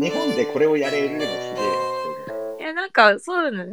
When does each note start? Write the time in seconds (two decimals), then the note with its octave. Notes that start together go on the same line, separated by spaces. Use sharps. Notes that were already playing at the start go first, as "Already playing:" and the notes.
Already playing: D3
0.11 D5
0.83 B2 E5
1.20 D5
1.56 C5
2.28 A2